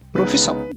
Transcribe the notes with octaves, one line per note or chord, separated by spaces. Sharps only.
C#3 G#3 B3 D#4 B4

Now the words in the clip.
profissão,